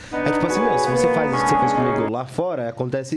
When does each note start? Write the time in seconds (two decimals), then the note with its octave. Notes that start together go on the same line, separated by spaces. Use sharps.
0.12 B3 D4 D#4
0.49 F#4 G#4 B4 C#5 G#5
0.85 A#3 B3
1.32 G#3 B3 C#4 D4 G#4
1.75 C#3 C#4 D#4 F#4 G#4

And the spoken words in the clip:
É tipo assim, meu, se você faz isso que você fez comigo lá fora, acontece